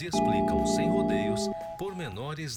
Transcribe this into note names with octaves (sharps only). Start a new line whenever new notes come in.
A#1 G#3 G4 E5 G#5